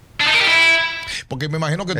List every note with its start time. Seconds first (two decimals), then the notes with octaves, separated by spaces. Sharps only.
0.21 D4
0.28 D#4
0.34 A#4
0.41 G4
0.48 E4